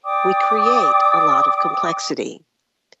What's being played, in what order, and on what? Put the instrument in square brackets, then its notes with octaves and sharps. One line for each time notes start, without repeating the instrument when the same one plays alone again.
[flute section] D5 G5 D6 D#6